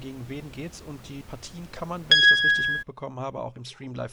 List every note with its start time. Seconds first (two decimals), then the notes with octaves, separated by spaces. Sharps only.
2.11 G#6